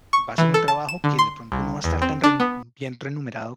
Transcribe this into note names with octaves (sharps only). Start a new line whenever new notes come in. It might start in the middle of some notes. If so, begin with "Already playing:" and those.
C#6
E3
A4
A5
E7
D3
C6
C2
E2
C4
D4
B3